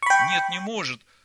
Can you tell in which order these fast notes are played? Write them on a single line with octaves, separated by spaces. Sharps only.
C#6 B5 G5